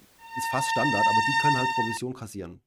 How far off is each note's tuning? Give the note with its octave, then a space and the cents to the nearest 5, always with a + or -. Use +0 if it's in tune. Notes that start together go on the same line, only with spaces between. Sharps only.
A#5 -40